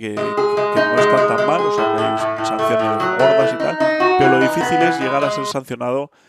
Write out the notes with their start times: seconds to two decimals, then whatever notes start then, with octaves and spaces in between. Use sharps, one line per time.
0.17 G#3
0.37 G#4
0.57 G#3
0.77 D#4
0.97 G#3
1.17 G#3
1.38 G#3
1.59 G#4
1.78 A2
1.98 A2
2.19 A2
2.38 A2
2.59 A3
2.79 A2
3.00 F#3
3.19 A3
3.39 E3
3.60 D#4
3.80 D#4
4.00 F#4
4.21 E3
4.41 D#4
4.61 B3
4.81 E3
5.01 G#3
5.22 G#3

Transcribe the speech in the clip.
que, no están tan mal, o sea, que hay sanciones gordas y tal, pero lo difícil es llegar a ser sancionado